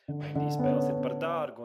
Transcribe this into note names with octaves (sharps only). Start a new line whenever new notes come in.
D3
D3
B3
C#4
B3